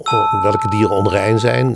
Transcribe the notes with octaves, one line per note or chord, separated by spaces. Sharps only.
A5 E6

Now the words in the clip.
welke dieren onrein zijn.